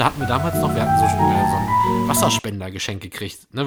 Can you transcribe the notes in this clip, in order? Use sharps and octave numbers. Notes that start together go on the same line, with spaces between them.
F#2 F#5
E5
D#3 F#3 A3 E5
E5
F#2 G5
G#5
D#3 F#3 A3 A#5
A5
A2 A#5
B5
F#3 A#3 B5
A2 E5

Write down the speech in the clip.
Da hatten wir damals noch, wir hatten so, äh, so einen Wasserspender geschenkt gekriegt, ne,